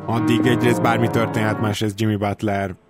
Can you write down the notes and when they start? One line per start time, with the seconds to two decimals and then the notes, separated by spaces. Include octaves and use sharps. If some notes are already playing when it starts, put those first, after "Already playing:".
Already playing: G2 D#3
0.16 D#3 D#4
0.44 G#2 D#3 E3 D#4
0.63 F3 F4
0.81 E3 E4
0.99 G#2 D3 E3 D4
1.13 C#4
1.26 C#4
1.41 C#4
1.55 B2 F#3 F#4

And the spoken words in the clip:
Addig egyrészt bármi történhet, másrészt Jimmy Butler,